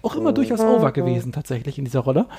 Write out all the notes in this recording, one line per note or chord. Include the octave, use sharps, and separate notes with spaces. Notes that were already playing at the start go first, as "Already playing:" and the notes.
A2
A3
F3